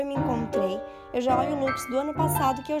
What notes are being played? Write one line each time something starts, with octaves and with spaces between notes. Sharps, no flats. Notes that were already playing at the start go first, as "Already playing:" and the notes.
G#1 D#2 D4 D5 A#5
D4 G4 A#4 C#5 D5
A#1 C#4 D#4 F5
D6 E6 G6 C7 C#7
F#1 D2 D3 F4 A#5
A5 B5 G6